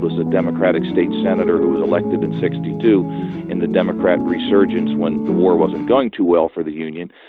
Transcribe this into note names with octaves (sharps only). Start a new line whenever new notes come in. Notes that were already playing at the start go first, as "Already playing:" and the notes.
Already playing: E3 G#3
B3
B3
B4
E4
F#3
D4
A3
G#3
G#4
C#4
G#3
A2
C#4
E3
C#3
G#3
G#3
E3
C#4
F#3
E4
A3
F#3
E4
C#4
B2
C#4
A3
A3
D3
D4
A3
F#3
D4
F#3
D3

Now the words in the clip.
was a Democratic state senator who was elected in 62 in the Democrat resurgence when the war wasn't going too well for the Union.